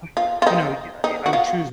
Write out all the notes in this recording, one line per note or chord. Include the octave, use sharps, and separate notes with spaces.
F4
F4
D#4
D#4
F#4
F4